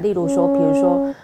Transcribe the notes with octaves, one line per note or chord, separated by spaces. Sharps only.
C#4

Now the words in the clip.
例如说，比如说